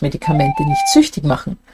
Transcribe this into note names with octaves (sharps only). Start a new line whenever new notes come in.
A5
F5
G5
A5
G5